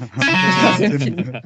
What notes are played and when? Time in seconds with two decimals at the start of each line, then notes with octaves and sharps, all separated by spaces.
0.22 C#4
0.28 E4
0.34 F#3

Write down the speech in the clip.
euh, film.